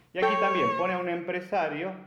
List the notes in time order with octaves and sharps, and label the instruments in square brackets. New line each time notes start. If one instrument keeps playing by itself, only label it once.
[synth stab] A4 G5 [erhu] C#5